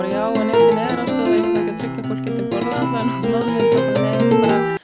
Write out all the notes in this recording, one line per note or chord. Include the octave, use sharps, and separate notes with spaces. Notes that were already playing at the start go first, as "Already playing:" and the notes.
Already playing: F2 C5
C4
A3 C5
A#4
E3
A4
F2
E4
C4 D4
F4
A3
E4
F4
E3
C3
C3
A#3
E3 F4
E4
C3 D4
E4
C3
A#3 G4
A#4
E3
A#4
C3
C5
C3 D5
C5
A#3
A4
E3
G4